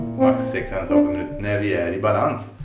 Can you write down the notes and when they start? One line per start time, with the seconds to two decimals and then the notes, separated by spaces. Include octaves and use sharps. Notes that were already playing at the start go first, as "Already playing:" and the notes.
Already playing: A#2 E4
0.19 C4
0.90 D4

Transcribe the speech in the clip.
max 6 andetag per minut, när vi är i balans.